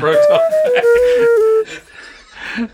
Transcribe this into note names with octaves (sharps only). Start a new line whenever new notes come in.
D5
E5
D#5
B4
A#4
B4
A#4
G#4
A4